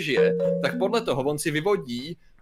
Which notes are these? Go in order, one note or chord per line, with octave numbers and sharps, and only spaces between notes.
F3 A#4
C#5
F3 B4
B3